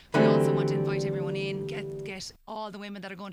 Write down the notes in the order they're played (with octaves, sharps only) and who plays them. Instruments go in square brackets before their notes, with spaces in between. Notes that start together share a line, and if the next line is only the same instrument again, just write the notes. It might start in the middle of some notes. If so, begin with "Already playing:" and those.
[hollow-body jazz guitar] D3 E3 F#3 G3 A3 C4